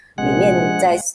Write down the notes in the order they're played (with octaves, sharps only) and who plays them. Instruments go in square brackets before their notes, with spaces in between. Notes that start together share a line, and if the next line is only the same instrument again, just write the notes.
[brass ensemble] A#1 C3 [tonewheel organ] G#3 F#5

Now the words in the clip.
里面在